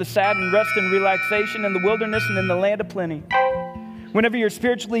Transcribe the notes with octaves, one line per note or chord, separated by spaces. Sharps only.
E6 A#6 D7
F#6 D#7
F#6 A6 C#7 D7
A#6
F6 F#6 A#6 D7 D#7
C5 G5 B5